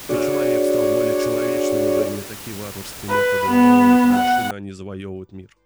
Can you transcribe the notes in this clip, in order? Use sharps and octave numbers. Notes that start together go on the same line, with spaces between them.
D4 F#4 G#4 C#5 D5
B4
B3
F#5